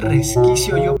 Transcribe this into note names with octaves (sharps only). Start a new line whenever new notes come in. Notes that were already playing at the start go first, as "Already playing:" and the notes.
A2
B2
C#3